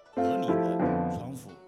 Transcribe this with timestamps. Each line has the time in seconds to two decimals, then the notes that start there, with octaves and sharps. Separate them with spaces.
0.17 A3 C4 F4
0.48 F3 A3 E4 G4
0.80 F2 D3 F3 B3